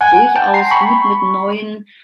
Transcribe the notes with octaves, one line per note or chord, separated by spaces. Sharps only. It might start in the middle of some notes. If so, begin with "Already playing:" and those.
F#5 G#5
G5 A5
A#5 C6
B5 C#6